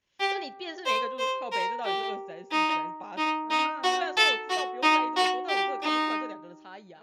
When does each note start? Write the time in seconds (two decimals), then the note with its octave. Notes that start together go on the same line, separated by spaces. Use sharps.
0.20 G4
0.86 C5
1.18 C5
1.52 A#4
1.85 G4
2.51 D#4
3.17 D#4
3.50 D#4
3.84 F#4
4.17 A4
4.49 F#4
4.83 D#4
5.16 F#4
5.49 G4
5.82 D#4